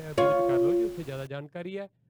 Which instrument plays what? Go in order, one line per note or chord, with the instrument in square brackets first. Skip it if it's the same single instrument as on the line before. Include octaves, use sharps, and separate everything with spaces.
[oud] F4 C#5